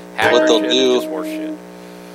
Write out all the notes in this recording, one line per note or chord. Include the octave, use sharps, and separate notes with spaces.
D#4 A4 B4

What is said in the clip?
hacker what they'll shit do- is just horse shit.